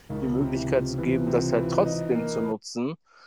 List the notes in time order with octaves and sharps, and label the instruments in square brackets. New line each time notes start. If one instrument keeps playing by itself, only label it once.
[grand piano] C#2 [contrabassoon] D#3
[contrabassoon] F3
[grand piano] C3
[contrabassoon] E3
[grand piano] C3
[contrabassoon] F3
[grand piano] E3
C3
E3
D#4
A#3